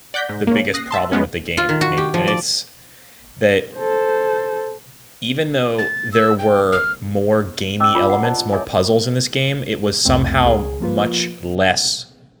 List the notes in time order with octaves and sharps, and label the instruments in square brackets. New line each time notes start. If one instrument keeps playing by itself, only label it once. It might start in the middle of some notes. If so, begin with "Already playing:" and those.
[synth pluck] D5 F#5 F#6 G6 A#6 B6
G#2
A#3 C#4
D#6 F#6 A#6 C7
E5 A5 C6
F#3 G#3 B3 C#4
[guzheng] F4
D#3
F#4
G4
F3
D5
[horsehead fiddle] A4 C5
[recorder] A6
E6
G5
F6
[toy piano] C#4 D#5 D6 E6
D4 F4 D5 B5 D6
F#5 A#5
C5 D5 D#5 A5
G#4 A#4 C#5 D#5 E5 G#5
[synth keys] C2 F2 A2 A3 C4
C#2 G#4
F3 A#3 F4 B4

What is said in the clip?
the biggest problem with the game, Nate, and it's that even though there were more gamey elements, more puzzles in this game, it was somehow much less